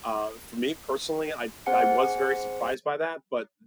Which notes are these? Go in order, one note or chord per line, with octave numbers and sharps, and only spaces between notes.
C4 G#4 C5 F#5 G#5 C#7